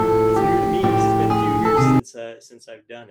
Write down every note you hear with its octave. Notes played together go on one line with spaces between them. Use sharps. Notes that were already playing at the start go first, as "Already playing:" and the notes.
Already playing: A2 F3 A4
G4
A2 F3 G4
G#4
A4
C3 D#3 G#4